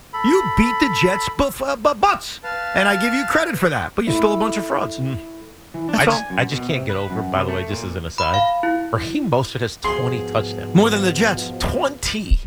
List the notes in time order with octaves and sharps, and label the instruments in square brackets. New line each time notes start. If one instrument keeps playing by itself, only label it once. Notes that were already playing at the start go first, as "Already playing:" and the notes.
[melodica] A4 B5
[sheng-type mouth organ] B4 F5 A5
[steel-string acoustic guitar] A3 E4
[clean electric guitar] E3
D4
G#5
F#2
B2
C3
B4
F#2
C3
A3
A#2
[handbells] B5
F5
E4
[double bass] G#2 [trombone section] B2 F3 [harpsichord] G#4 [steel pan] C6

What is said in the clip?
You beat the Jets buff, uh, bu- butts, and I give you credit for that. But you're still a bunch of frauds. That's I all. just I just can't get over. By the way, just as an aside, Raheem Mostert has 20 touchdowns. More than the Jets. 20.